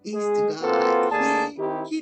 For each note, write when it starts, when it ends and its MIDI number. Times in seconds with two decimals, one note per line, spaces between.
0.13 0.49 56
0.13 0.49 68
0.62 1.09 58
0.62 1.09 60
0.62 1.09 65
0.62 1.09 66
0.62 1.09 69
0.62 1.09 71
1.11 1.45 39
1.11 1.45 57
1.11 1.45 58
1.11 1.45 68
1.11 1.45 74
1.11 1.45 81
1.58 1.84 51
1.58 1.84 60
1.58 1.84 63
1.58 1.84 64
1.58 1.84 67